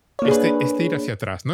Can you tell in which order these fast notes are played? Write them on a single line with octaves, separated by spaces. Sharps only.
C#5 A#3 D4 G#4 B4